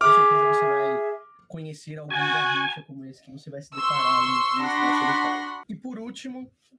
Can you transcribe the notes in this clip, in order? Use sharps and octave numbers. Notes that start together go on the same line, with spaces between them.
G#4 E5 D6 F6
F#4 G#5
C6 C#6 E6
D4 F#4 F#5 B5 C6 A#6